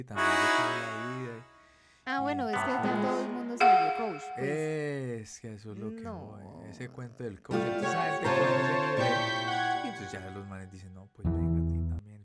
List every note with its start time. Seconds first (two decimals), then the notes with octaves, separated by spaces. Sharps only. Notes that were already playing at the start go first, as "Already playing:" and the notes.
0.16 C#4 D#4 E4 F#4 G#4
2.07 F#5
2.53 A2 C3 B3
2.83 G#3 F4
3.60 G#4 F5 F#5
7.51 G3 A3 F4
7.82 G4 C#5 F#5
8.24 C3 F4 C5 C#5 A5 A#5
8.97 A#2 E4 G4 C#6 G6 B6
9.47 F#5 G#6
11.25 E2 E3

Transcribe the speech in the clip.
y también sé cómo es la vida. y- Ah, bueno, es que ya todo el mundo se volvió coach. pues. es que eso es lo que no. voy, ese cuento del coach. Entonces No, esa gente coge en ese nivel y entonces ya los manes dicen, no, pues venga, a ti también